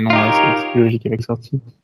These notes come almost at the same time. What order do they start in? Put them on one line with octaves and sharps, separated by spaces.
F4 D#4 G4 C#5 A#4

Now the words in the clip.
non, ouais, c'est plus logique avec sortie.